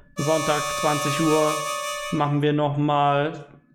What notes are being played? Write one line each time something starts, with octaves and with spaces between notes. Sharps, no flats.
C#5 D5 D#6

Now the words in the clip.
Sonntag 20 Uhr, machen wir nochmal